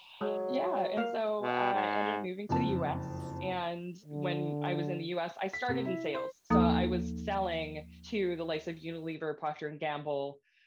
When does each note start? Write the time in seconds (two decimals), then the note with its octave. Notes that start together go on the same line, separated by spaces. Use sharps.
0.21 F#3 G#3
0.97 A#3 F5
1.42 B2
1.73 G#2
2.49 F#1 F2 A5
4.06 D3
5.53 B6
5.69 C3
5.85 E4
6.14 C5
6.50 D#2 F3 A#3 D#4 A4 D#6